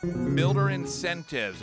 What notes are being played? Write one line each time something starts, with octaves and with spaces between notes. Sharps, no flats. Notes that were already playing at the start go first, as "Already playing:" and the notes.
F3
B2
C#3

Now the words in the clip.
builder incentives.